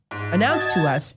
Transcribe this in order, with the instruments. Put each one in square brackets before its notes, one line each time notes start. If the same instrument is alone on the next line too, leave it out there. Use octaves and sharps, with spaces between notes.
[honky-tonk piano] G#2
[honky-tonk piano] F#4 D#5 [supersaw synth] A5 G#6 A6